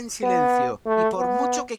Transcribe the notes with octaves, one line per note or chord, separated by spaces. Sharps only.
B3
A3
B3